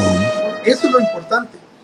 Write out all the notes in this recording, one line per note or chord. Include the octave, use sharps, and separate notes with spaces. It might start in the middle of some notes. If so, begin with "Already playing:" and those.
Already playing: D#5
E5